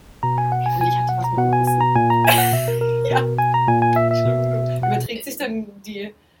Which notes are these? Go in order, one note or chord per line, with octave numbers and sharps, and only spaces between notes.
B2 A#5
G#5
F#5
G#5
B2 G#5
F#5
A#5
B2 F#5
G#5
G#5
A#5
A#2 G#5
A#5
G#5
F#5
B2 E5
A#4
A#4
B2
G#5
A#5
A#2 G#5
G#5
E5
E5
B2
B2 F#5